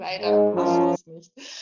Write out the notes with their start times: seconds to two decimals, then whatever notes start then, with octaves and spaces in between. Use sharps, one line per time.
0.20 G#2
0.53 F#2 F3